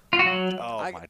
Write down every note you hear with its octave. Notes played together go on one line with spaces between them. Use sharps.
F4
F#4
F#3